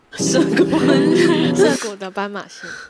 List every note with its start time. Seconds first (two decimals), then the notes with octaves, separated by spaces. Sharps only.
0.19 F#2 C#3 E3 G3
0.80 F2 C3 E3 G3 B3
1.41 F2 C#3 F#3 B3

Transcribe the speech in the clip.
涩谷，涩谷的斑马线。